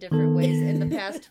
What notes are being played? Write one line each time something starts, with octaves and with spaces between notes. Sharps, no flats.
D#3 B3 A4